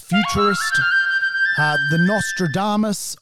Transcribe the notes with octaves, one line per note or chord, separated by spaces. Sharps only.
F5
C#6
E6
F6
A6
G6
F6
G6
G6
G6
G6
A6
G6
A6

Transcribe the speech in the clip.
futurist, uh, the Nostradamus